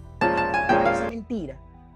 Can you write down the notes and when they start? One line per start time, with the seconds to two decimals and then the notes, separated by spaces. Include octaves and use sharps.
0.21 A#2 F3 G#3 C#4 A5
0.37 A5
0.54 G#5
0.69 A#2 F3 G#3 C#4 G5
0.85 F5